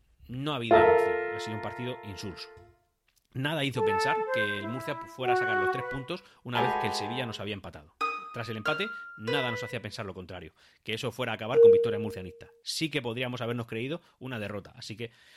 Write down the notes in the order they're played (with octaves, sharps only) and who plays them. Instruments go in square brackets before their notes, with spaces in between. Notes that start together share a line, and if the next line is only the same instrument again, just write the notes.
[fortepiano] F4 A4 A#4 E5
[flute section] A4
C5
E4
F#4
B4
[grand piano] G#3 F#4 G4 A4 B4 G#5
[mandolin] D#6
F6
B4
[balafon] A#4